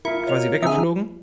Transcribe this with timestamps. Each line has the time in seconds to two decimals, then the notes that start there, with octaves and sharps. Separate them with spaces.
0.05 E4 F4 A#4 C#7
0.26 C#5 D#5 F7
0.62 D3 C4 G#4 E5 F#5 A#5 D#6